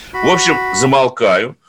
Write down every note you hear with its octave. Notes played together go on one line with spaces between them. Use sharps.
F#4 B5